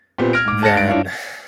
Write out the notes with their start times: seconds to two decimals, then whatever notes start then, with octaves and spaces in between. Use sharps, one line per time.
0.18 A#2 B3 C4 G4
0.33 F6 G#6 A#6 D7
0.45 G#2 D6
0.63 A5 F#6 A#6 C#7
0.76 G#2 D7
0.88 D4 E4 F4 C#5 F5